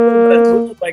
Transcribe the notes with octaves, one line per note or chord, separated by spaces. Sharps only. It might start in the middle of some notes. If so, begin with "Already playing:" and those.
Already playing: A#3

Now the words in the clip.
que o Brasil não vai,